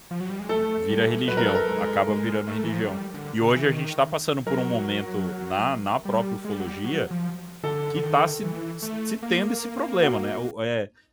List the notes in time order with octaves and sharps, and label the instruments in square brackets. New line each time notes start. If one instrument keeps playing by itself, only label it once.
[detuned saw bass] F3
F#3
G3
G#3
[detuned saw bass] A3 [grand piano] A4
[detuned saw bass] G3
E3
F3
[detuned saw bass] F#3 [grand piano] B4
[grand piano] A#4
A4
A#4
[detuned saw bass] G#3
G#3
A3
E3
F3
F#3
G3
D3
C#3
E3
D#3
[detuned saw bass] F#3 [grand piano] A#4
[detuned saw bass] G3
G#3
G3
F#3
G3
F#3
F3
[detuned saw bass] D3 [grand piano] A4
[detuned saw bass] D3
D#3
E3
A3
A#3
[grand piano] F#4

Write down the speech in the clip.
Né? Vira religião, acaba virando religião. E hoje a gente está passando por um momento na, na própria ufologia que está se, se tendo esse problema, né? É,